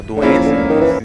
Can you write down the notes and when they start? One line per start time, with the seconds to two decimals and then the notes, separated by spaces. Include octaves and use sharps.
0.16 D3
0.22 C#3 F3 A#3 C#4 E4
0.45 D3
0.70 D#3
0.81 E3